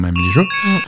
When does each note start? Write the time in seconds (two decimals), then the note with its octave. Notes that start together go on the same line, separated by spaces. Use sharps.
0.16 C#6 E7 F7
0.50 G#6 C#7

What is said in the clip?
même les jeux. Mm.